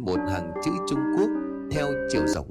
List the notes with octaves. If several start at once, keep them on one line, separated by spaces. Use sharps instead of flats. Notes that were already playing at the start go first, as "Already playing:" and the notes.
F#3 D4
G3 G4
D#4
C#4
C5
G3 D#4